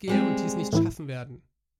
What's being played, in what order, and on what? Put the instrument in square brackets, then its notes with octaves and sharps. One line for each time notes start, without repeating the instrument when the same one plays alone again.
[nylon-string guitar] G3 G#3 C4
[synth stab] A2 E3 E4